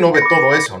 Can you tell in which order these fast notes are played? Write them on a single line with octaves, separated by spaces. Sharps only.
A#6 C#7 B5 D6 A6